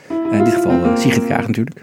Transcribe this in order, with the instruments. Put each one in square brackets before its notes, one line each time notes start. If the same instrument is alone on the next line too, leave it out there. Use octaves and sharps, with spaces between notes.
[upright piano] E4
E4
F4
C4
A#3